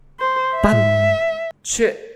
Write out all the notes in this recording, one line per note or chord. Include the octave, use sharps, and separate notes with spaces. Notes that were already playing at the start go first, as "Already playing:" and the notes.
C5
E5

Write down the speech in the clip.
但嗯却